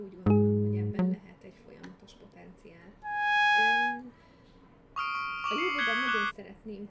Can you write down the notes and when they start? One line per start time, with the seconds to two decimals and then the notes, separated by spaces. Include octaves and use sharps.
0.26 G#2 G#3 G#4
0.99 F#3
3.04 G#5
4.96 C#6 D#6 F6 D7
5.15 C#6
5.44 C#6 D6 F7 F#7
5.57 D6 C7 C#7
5.78 F#6 G#6 B6 C#7 F#7 G7
6.07 D6 F#6 G7